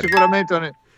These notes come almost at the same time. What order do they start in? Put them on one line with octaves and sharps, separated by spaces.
C7 A#6 G#6 A5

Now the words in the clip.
sicuramente un-